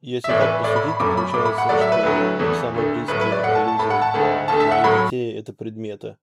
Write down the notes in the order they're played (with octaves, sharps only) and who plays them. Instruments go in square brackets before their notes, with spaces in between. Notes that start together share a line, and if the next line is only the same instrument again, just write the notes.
[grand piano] E5
A2 E3 A3 D5
B4
A2 A3 D5
B5
B5
F#2 F#3 A3 D6
B5
A2 A3 D6
B5
F#5
A2 F#3 A3 D5
E5
B4
D2 D3 F#3
E2 E3 A3
D2 D3 A3
A2 F#3 A3 B4
B4
D5
A2 F#5
A3
A5
A5
A2 A3 B5
F#5
A5
D2 D3 A3 F#5
D2 D3 A3 A5
E5
F#5
A2 F#3 A3 B5